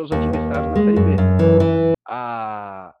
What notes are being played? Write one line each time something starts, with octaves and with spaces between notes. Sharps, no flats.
D#2
D#2
D#2
G#3
F#2
F#2
E3
E3